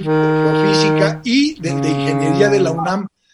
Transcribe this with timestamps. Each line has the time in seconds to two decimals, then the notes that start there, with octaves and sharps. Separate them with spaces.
0.03 D#3
1.62 C#3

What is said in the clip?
Geofísica y del de Ingeniería de la UNAM